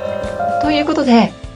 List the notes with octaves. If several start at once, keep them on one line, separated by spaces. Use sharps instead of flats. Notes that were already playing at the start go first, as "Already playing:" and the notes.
Already playing: G#2 G3 C4 C#5
F5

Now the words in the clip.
ということで、